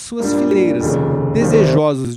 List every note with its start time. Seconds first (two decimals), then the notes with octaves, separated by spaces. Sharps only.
0.20 G2 A#2 G3 A#3
0.80 F1 D#2 C#3
1.40 D#2 C3 D#3 G3 A#3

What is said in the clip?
suas fileiras, desejosos